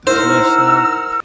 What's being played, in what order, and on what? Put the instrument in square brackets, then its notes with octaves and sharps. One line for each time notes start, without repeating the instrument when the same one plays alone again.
[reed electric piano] D#4 E4 A#4 [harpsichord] C5 [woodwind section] F#5 A#5 F6 [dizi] E6